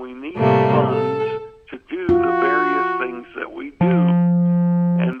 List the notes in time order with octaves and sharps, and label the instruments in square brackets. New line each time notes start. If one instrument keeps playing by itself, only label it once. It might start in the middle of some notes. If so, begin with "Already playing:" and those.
[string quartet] A2 C3 G3 A3 A#3
A4
[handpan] F4 [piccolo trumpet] F#4
[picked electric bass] F3